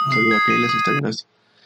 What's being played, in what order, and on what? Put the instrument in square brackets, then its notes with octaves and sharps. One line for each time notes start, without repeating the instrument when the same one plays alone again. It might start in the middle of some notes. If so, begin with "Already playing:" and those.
Already playing: [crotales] D#6
C7
G#6
D#7
D#6